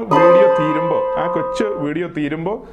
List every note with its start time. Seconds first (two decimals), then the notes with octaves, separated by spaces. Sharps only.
0.11 C5 A5 B5 D#6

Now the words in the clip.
വീഡിയോ തീരുമ്പോൾ ആ കൊച്ചു വീഡിയോ തീരുമ്പോൾ